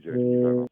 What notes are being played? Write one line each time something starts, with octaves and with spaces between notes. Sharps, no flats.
B2